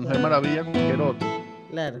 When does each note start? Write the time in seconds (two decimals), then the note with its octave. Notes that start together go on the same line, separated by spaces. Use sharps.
0.14 B3
0.44 B3 E4
0.74 A2 E3 B3 E4
1.21 E4 A4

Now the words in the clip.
Mujer Maravilla como cualquier otro. Claro.